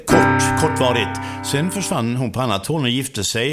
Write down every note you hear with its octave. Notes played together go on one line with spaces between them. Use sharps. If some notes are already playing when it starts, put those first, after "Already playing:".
G2 C3 G3